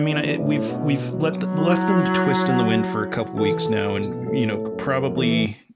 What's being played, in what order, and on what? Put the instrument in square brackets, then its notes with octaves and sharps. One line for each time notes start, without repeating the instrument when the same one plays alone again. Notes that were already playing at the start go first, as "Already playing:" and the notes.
Already playing: [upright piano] D4
[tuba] E2
A2
[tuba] B2 [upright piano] F#4
[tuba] F#3
[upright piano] E4
F#4
[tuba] E3 [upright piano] A4
[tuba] B2
[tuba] A2 [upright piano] A4
[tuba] F#2
[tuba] E3 [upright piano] A4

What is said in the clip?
mean I, we've we've let left them to twist in the wind for a couple weeks now, and you know probably